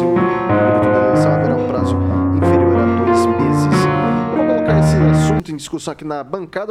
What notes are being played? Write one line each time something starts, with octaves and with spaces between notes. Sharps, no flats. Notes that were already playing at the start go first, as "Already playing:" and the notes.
Already playing: F3
F#3
G#2
G#2
D#3
B3
F#2
F#2
F3
A#3
F4
D3
F#3
A#3
D#4
D#2
D#3